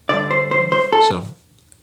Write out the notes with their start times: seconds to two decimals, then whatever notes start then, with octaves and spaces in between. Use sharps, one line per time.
0.09 G2 D3 D5
0.31 C5
0.51 C5
0.72 C5
0.92 A4